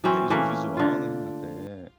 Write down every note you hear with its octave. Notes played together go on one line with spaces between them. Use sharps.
E3 F#3 C4 C#4
E3 A3 A#3 C#4
D3 F4